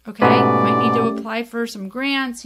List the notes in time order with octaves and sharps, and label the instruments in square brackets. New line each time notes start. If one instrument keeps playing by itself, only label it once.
[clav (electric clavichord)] G#2 B2 B4 [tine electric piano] A3 C#4 G4 [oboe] D5